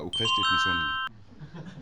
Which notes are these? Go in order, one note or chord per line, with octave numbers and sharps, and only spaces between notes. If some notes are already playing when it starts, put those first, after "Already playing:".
G7
C6 F7
E6 G6